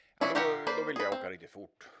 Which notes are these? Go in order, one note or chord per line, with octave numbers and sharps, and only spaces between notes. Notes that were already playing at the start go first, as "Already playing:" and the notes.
F3 F#3 C#4 D4 E4
F4 G4 A#4 E5 F#5
A#3 B4 C5 D5
G#4 B4
C4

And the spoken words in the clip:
Ja, då, då ville jag åka riktigt fort.